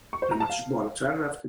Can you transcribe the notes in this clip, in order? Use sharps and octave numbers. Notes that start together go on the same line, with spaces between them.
C#6
C5
A#5
A5
F5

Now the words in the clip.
قیمتش بالاتر رفته.